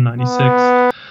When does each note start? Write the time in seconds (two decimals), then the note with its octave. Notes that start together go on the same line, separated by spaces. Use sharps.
0.21 B3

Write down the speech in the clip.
96.